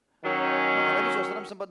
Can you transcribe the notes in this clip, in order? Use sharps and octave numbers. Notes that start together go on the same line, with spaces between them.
D#3 F#3 C#4